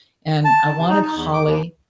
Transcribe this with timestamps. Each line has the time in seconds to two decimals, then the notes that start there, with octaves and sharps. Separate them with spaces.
0.44 A5
0.64 D#3
0.77 C3
0.89 D#4
1.02 D#4
1.15 E2
1.34 D6
1.46 D#2